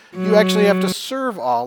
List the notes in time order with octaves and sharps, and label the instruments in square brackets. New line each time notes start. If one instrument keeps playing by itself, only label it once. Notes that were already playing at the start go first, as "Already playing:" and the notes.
[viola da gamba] F#3